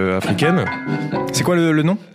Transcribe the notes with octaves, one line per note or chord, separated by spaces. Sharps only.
A#1
F#5 D6 F6 G#6
C4 B5 F#6 C7
D3 D#3 G3 B3 C4
A1 C#3 F#4 C5 G5 B5